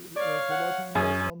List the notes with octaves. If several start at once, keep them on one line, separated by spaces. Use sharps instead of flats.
C#5 D5 F5
F#5
F#2 C#4 G#4